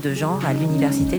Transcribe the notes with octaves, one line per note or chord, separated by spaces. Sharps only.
F#3
G#4
C#3
D#4
C#3
G#3 C#4
G#3 C#4